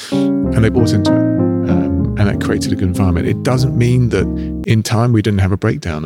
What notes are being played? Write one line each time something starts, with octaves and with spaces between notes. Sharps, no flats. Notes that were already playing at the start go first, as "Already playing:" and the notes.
C#3 G3 C#4
C#2 C3 F3 C4
G2 D#3 A#3 D#4
A#2 F3 C4 D#4
G#2 F3 C4 F4
C#3 F3 G#3 C#4
C2 A#2 G#3
F2 C3 D#3 A#3 C#4
C#3 G#3 C4
C3 G3 C4
G#2 D#3 G#3
C2 C3 D#3
C#2 C#3 F3
C#2 C3 F3 A#3 D#4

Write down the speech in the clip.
And they bought into it. Um, and that created a good environment. It doesn't mean that in time we didn't have a breakdown.